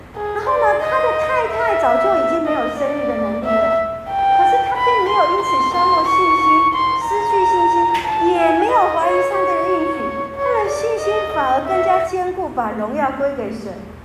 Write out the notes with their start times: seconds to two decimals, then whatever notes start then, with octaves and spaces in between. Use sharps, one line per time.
0.17 G#4
0.49 D5
0.83 D#5
1.48 E5
2.47 D#5
2.80 D5
3.45 E5
4.11 G5
4.77 B5
5.09 C6
5.42 C6
5.75 C6
6.08 C#6
6.74 C6
7.07 A#5
8.06 A5
8.38 G#5
8.72 D#5
9.04 C#5
9.37 C#5
10.36 C#5
10.69 D5
11.01 D#5
11.34 D#5
11.67 E5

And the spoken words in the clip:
然后呢，他的太太早就已经没有生育的能力了。可是他并没有因此削弱信心，失去信心，也没有怀疑上帝的应许。他的信心反而更加坚固，把荣耀归给神。